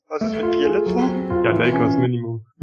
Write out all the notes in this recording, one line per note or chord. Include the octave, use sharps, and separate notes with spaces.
A3
F4
G#4
F#3
C4
F4
E3
C#4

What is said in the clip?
Was ist mit Bielitzer? Ja, Lakers Minimum.